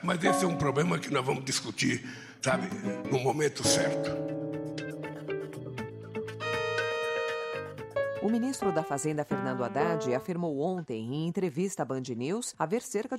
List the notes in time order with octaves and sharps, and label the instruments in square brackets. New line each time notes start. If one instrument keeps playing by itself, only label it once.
[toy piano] C#4 C#5 F5 F#5 C#6
[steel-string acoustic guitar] F3 F#3 B3 D4 G4 B4
D3 G3 A#3
B2 G3 D4 D#4 G4 B4
G#2 C#4 D#4 A4 C#5
[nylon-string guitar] D3 D#3 C#4 D#4 E4
[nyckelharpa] A#4 D#5
[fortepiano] C#5
G4
G3
A3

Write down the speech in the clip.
Mas esse é um problema que nós vamos discutir, sabe, no momento certo. O ministro da Fazenda, Fernando Haddad, afirmou ontem, em entrevista à Band News, haver cerca